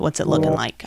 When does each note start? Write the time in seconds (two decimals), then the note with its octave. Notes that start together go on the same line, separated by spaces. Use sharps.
0.24 G2 D#3